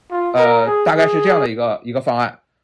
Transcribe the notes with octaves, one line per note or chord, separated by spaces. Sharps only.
F4
A#4
G#4
G#4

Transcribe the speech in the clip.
呃，大概是这样的一个一个方案，